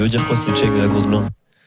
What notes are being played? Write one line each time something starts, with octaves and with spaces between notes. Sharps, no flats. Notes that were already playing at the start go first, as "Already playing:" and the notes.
Already playing: A#2
D#3
C#3
B2
A#2
G#2
A#2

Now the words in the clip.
veut dire quoi ce check de la grosse blinde?